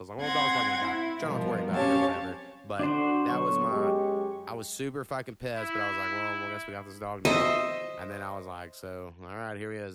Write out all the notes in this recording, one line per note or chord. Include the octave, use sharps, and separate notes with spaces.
C4 F#5 C6 G#6 A#6
E4
B2 F3 G3 A#4
C4 C#4 G4 C#5 F5 A5
D3 D4 F#4 C5
D3 F#3 B3 C#6
F#2 G#3 G4
E4
C5 D#5 E5